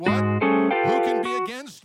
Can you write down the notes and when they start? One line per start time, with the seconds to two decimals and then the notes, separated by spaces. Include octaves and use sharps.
0.06 G#2 G#3 F#4
0.41 G3 A3 C#4 G#4 A4 C5
0.71 F4 G4 A4 B4 F5 G5
1.25 F#4